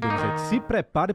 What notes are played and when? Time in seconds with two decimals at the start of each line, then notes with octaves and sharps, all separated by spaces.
0.02 A#3
0.10 D#4
0.18 D#3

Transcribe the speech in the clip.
Donizete. Se prepare